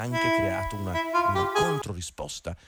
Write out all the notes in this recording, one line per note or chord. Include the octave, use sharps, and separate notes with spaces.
E4
E4
F4
G4
G#4